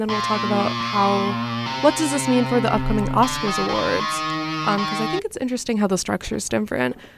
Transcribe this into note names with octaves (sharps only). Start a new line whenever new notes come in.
A#2
C3
D3
D#3
D#3
D3
D#3
D#3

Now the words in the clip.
then we'll talk about how what does this mean for the upcoming Oscars awards? Because I think it's interesting how the structure is different.